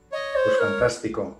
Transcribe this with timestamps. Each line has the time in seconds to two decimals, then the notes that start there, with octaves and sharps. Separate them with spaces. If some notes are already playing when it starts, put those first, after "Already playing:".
0.12 C#5 D#5
0.35 C5
0.59 A#4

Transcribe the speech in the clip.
Pues fantástico.